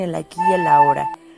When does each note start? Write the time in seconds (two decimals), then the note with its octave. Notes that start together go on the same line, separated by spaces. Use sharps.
0.38 A5